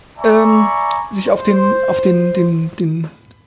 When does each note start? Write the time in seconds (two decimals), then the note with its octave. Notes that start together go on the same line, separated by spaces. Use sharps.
0.18 D5 E5 G#5 A#5 B5 C#6
1.26 C5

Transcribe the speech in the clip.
ähm, sich auf den, auf den, den, den